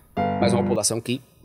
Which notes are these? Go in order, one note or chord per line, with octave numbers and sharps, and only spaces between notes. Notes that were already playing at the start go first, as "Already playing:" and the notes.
G1 F5
G2 F3